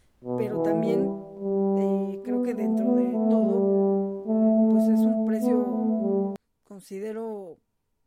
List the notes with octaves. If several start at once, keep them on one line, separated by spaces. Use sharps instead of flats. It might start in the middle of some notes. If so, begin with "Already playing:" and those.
B2
E3
G3
G3
B3
A3
B3
A3
G3
A3
A3
A3
A3
B3
A3
G3